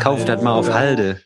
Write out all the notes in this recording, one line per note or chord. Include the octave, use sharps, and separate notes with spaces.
F3 G3
D#2
F3 D4
D3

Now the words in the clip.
Kauf das mal auf Halde.